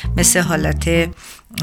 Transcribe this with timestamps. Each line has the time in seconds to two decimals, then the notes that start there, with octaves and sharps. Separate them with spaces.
0.04 A#1
0.21 A#3
0.46 F#3
0.62 D2
0.95 F3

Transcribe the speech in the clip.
مثل حالت